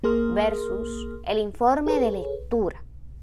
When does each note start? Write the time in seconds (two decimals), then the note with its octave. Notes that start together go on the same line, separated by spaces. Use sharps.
0.04 A#3 G#4 A#4 C6 D#6 F6
1.86 G#4 A4 B4 C#5